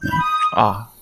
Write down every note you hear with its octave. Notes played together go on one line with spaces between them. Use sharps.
G6
B5
D#6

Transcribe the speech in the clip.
那个啊。